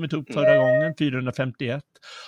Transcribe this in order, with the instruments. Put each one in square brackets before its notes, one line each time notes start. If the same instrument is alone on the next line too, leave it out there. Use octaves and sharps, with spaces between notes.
[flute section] D#5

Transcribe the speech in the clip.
vi tog upp förra mm. gången, 451.